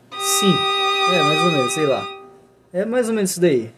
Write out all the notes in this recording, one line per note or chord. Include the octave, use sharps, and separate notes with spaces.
G4 D#6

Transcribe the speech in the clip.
Sim. É, mais ou menos, sei lá. É mais ou menos isso daí.